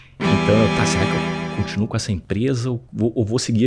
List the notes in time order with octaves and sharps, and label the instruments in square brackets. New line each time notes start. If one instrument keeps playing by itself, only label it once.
[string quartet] E2 E3 G3 D5 G#5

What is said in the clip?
Então eu, tá, será que eu continuo com essa empresa ou vou, ou vou seguir